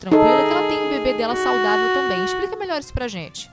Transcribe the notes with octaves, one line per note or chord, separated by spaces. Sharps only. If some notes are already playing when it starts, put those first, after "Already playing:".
D#4 G#4 A4
F#4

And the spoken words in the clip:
tranquila, que ela tenha o bebê dela saudável também. Explica melhor isso pra gente.